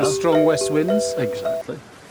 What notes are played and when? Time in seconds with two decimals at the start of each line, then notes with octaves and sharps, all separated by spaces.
0.03 G4
0.32 B4 E5
0.61 G4
0.88 B4 E5
1.17 B4
1.45 E5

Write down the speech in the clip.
the strong west winds. Exactly.